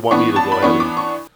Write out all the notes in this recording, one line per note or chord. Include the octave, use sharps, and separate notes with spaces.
E3 B3 D4 C#6
A5
B5
E3 B3 D4 C#6
D6
C#6